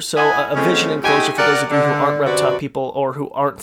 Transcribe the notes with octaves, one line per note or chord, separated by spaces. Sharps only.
E4 D#5 E5 F#5 G#5
C#3 F3 G#3 A3 C4 C#4
G#3 A3 D#4 G4 F#5 G#5
A#4 D5 F#5
D3
F#2 C3 F#4 B4 D5